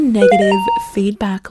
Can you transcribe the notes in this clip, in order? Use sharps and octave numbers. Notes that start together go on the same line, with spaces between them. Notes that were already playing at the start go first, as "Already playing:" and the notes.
B4
F5
D#5
A#5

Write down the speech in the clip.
negative feedback